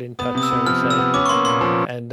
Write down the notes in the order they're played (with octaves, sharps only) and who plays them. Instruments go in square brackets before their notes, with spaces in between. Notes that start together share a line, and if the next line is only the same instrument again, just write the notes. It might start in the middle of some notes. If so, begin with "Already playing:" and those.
[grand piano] B3 [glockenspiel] D#6
[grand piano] C3 [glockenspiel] D#6
[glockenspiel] E6
[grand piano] B3
[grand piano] F3 [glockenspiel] F6
[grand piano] C3
[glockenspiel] E6
[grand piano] B3
[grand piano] C#4 [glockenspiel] D6
[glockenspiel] C#6
[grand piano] A#3 [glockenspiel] C6
[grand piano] A#2 [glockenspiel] C6
[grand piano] F3